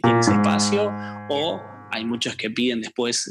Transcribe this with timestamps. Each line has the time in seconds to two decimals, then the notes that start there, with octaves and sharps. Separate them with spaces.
0.04 A#2
0.27 G#2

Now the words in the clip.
tiene ese espacio, o hay muchos que piden después